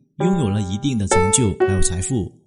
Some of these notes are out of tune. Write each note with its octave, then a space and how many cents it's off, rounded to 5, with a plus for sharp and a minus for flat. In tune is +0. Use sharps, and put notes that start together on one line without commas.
G3 +25
A4 +5
F#4 +20